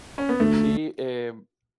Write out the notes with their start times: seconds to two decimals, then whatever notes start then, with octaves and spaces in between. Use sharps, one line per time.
0.18 C#4
0.29 B3
0.40 D2 A3